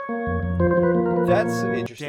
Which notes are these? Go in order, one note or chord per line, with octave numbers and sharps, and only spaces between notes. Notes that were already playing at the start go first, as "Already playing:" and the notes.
Already playing: C#5
A#3
F2
F2
F3 C5
C5
F3
B4
A#3
A#4
F3
B4
A#2 C#5
A#3
F#3